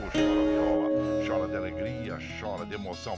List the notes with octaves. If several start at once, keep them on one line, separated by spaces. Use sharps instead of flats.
D#4 G#4 C#5